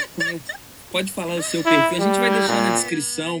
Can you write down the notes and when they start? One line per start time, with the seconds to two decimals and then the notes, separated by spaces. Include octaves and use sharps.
1.65 E4
2.00 G3
2.49 A#2